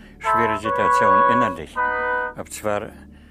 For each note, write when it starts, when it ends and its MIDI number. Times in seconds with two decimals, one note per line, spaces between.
0.25 0.55 69
0.25 0.55 72
0.25 0.55 76
0.25 0.55 83
0.64 1.54 71
0.64 1.54 73
1.76 2.27 59
1.76 2.27 63
1.76 2.27 71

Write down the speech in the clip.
schwere Situation innerlich. Ob zwar